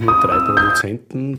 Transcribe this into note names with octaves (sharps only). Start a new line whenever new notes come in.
D#6
E6
G6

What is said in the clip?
nur drei Produzenten.